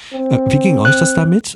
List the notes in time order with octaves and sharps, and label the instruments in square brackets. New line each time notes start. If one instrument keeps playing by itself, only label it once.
[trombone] C4
[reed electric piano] F#6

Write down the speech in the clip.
Äh, wie ging euch das damit?